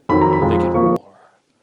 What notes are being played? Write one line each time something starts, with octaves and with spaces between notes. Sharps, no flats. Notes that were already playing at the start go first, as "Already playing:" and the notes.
F2 D#3 F#3 B5
A#5
B5
F2 F3 G#3
F3 A#3 C#6